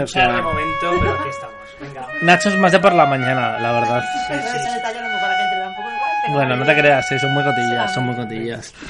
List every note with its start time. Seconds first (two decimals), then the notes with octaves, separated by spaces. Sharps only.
0.24 C#5
2.08 D#5
2.82 F5
3.18 F#5
3.56 G#5
3.93 F#5
4.29 F#5
5.03 F#5
5.77 G#5
6.51 F#5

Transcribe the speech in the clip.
decepcionar. momento, pero aquí estamos. Venga. Nacho es más de por la mañana, la verdad. Bueno, no te creas, eh, son muy cotillas, son muy bien, cotillas.